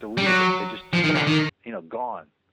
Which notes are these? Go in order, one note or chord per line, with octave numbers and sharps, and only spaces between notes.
G3
F#3
F3
D#3
D3
D#3